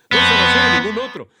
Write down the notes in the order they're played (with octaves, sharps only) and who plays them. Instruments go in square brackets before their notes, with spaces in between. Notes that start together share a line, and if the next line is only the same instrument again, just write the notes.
[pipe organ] F2 F3 [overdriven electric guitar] B3